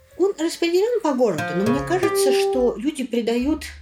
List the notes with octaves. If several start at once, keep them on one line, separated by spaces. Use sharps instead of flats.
F3
C#3
G4